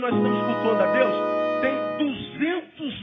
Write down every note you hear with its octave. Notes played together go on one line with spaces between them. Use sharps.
A#2 G#3 D#4 B4 D#5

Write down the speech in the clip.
nós estamos cultuando a Deus, tem 200